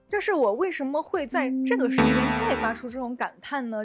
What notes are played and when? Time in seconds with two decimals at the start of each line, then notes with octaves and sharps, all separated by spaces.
1.33 C4
1.98 D#2 A3 B3